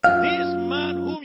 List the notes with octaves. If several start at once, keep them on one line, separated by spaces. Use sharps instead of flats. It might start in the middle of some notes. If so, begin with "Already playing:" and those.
F#2 F4 F5